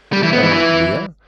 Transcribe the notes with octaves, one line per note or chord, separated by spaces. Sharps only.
G3
E3
B3
E3
E3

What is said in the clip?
Äh, wer?